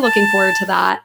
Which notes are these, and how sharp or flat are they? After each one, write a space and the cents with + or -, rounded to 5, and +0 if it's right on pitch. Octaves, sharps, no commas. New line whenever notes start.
A5 +10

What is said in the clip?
looking forward to that.